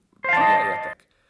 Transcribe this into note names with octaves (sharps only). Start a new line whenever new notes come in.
C5 D5 D#5 F5 A5